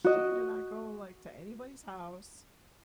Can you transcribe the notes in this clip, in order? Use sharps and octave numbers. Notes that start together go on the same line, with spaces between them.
F#4 D#5